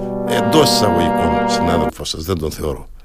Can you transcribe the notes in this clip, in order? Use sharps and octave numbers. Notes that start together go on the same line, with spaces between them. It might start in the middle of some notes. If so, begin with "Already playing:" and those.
Already playing: B2 G3
A#3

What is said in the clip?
εντός εισαγωγικών συνάδελφος σας, δεν τον θεωρώ